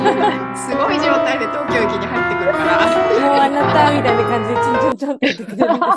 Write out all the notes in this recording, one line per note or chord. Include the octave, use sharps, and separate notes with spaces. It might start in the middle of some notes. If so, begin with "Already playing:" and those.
Already playing: B1 B2 G3 C4
C#4
D4
D#4
E4
E2 B2 F#3
F4
D#4
E4
E4
F#4
A1 A2 F3 G4
G#4
A#4
C5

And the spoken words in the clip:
すごい状態で東京駅に入ってくるから。もうあなたみたいな感じでちょんちょんちょんって言ってくる。